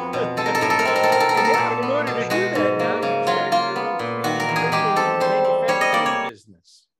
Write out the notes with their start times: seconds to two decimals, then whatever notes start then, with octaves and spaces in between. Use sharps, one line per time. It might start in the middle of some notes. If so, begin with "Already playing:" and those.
Already playing: F2 F#3 B3
0.13 B2
0.37 G#3 A4
0.46 A#4
0.55 A4
0.61 A2 A#4
0.70 A4
0.79 A#4
0.85 C4 A4
0.96 A#4
1.03 A4
1.09 B2 A#4
1.20 A4
1.29 A#4
1.34 B3 A4
1.45 A#4
1.54 A#2 A4
1.83 B3
2.07 B2
2.30 G#3 F#4
2.55 G#2
2.79 A#3
3.03 C#3
3.27 F#3 F4
3.52 A#3 F4
3.76 B3
3.99 A#2
4.24 D#3 F#4
4.40 A#4
4.49 E2
4.56 G#4
4.72 G#3 G4
4.96 C4 A4
5.20 G3 C5
5.44 C4
5.68 G3 C#5
5.81 D#5
5.92 A#3 D5
6.06 C#5